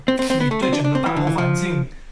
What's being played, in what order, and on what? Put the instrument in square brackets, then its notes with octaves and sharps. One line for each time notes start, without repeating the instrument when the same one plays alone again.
[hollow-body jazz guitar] C4
C4
C4
B3
A3
C4
D4
D4
C4
E3
D3
E3
F3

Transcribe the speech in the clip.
你对整个办公环境